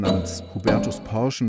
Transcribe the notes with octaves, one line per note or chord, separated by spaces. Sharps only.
F2 A#2 G3 D#5 E5
G#3 C4 D4 F#4